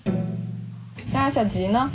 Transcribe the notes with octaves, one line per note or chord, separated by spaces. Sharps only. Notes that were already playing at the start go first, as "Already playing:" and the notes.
A#2 E3 F#3 A3